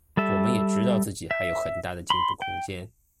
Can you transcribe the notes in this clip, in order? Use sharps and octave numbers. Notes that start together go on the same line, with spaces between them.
G3 A4 E5
E5
B5 C6
G5